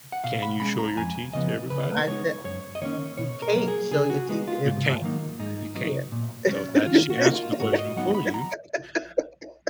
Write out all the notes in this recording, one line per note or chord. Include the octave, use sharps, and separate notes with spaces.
F#5
B2 F5
B5
G#3 C#4 B5
A#5
F2 G#5
C#3 F3 B3 D#5
C#3 B4
G#3 B3 D#4 C#5
F#2 C#5
D#5
D#3 A#3 C#4 C#5
B2 C#5
A#4
F#3 A#3
G#4
C#3 G#4
F#4
G#3 B3 D#4
F4
G#2
D#3 F#3 A#3 D#4
G#2 D#4
F#3 B3 D#4
A#2
F#3 C#4
D#3 F4
F#4
A#3 D#4
F4
G#2 F#4
D#5
F#3 B3 D#4 F#5
B5
A#5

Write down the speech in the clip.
Can you show your teeth to everybody? I said you can't show your teeth to everybody. You can't. You can't. Yeah. So that she answered the question for you.